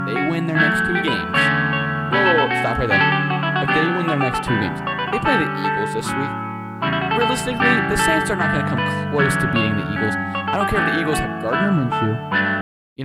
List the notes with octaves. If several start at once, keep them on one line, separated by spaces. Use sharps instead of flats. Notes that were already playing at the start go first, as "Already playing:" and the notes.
Already playing: C#3 F#3 C#4
F#4
E2 D3 F#3 A3 E4
G4
B4
E2 D3 A3 C#4 C#5
C#5
B2 A3 C#4 B4
A4
A4
F#4
D3 F#3 C#4 G4
A4
G4
F#4
E4
F#4
C#3 F#3 B3 D4 G4
F#4
G4
A4
E2 C#3 G3 B4
C#5
B4
F#4
G4
D3 G3 C#4 A4
A4
A2 F#3 C#4
E2 C#3 G3 E4
E4
F#4
A4
A4
F#2 C#3 E3 G3 G4
A4
G2 D3 A3
B4
E2 D3 F#3 C#4
C#5
G2 F#3 C#4
C#5
A4
G4
F#2 E3 A3 C#4 G4
F#4
F#2 D3 A3 E4
A4
G2 F#3 A3 D4 B4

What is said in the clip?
they win their next two games. Whoa, whoa, whoa, stop right there. If they win their next two games, they play the Eagles this week. Realistically, the Saints are not going to come close to beating the Eagles. I don't care if the Eagles have Gardner Minshew. You